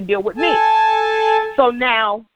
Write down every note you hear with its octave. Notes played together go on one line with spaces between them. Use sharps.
A4 G#5 A5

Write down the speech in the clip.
deal with me. So now